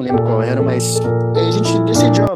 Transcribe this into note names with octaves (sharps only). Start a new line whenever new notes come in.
G4
A#2 A4
F3 A4
A4
A#2 A#4
A4
F3
E4
A#2 D4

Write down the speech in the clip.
lembro qual era, mas aí a gente decidiu, ó,